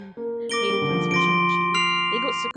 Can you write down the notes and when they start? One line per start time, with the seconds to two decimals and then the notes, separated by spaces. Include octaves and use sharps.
0.17 A#3
0.49 A#3 D6 A#6 D7 G7
0.70 G3
0.82 D3
0.91 F3
1.11 F3 C6 A#6 D7
1.74 F6 C7 F7